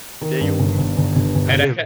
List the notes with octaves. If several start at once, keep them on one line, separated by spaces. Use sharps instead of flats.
D#3
G2
G1
G1
G1
G1
G1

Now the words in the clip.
mit der Jugend. Ja, dann